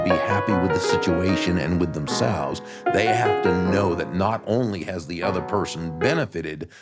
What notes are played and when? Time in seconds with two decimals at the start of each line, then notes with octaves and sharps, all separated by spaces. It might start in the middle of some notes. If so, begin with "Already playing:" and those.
Already playing: F4 D#5
0.10 C#5
0.30 B4
0.49 B2 F#3 B4
0.70 A#4
0.84 G#4
0.89 A#4
1.09 C#4
1.29 D#4
2.07 B2 G#3
2.86 F4
3.06 F#4
3.25 G#4
3.45 A#4
3.65 C#3 F3 G#3
5.22 B2 F#3
6.01 G#4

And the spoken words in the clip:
be happy with the situation and with themselves, they have to know that not only has the other person benefited,